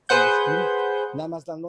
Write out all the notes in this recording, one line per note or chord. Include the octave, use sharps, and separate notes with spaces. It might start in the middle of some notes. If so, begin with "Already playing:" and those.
G#4 B4 C5 F#5 G6